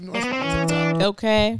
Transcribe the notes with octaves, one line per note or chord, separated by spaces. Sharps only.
A#3
B3
C4
E3 C#4
D4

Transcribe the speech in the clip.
North wanted TikTok. Okay.